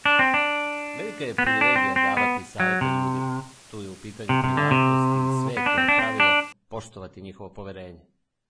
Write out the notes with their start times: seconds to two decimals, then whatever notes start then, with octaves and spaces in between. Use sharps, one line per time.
0.05 D4
0.19 C4
0.34 D4
1.38 B3
1.47 C4
1.61 D4
1.76 C4
1.96 C4
2.17 B3
2.60 F#3
2.81 C3
4.29 C3
4.44 C3
4.57 D3
4.71 C3
5.57 B3
5.66 D4
5.78 C4
5.88 D4
5.99 C4
6.20 D4